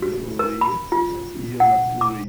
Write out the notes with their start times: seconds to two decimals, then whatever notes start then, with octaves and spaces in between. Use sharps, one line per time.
0.02 F#4
0.39 A#4
0.61 B5
0.92 F4
1.60 F#5
2.01 D6